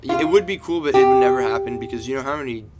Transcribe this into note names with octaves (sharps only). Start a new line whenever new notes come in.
F4
G4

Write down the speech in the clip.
It would be cool, but it would never happen because you know how many